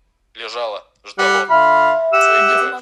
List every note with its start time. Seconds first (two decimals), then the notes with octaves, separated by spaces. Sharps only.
1.19 G3 F#5
1.50 D3 F4 E5 B5 F6
2.13 G4 F#5 E6